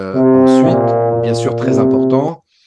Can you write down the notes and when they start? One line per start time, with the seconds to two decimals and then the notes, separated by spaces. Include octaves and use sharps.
0.14 C3
0.64 A#2
1.13 A#2
1.62 C3